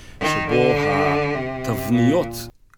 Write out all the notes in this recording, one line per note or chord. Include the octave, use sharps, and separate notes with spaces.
D#3
D3
C3
A#2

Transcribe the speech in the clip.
שבו התבניות